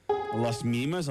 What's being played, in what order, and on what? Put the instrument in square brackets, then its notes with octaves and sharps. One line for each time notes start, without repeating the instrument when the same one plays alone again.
[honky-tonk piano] G#4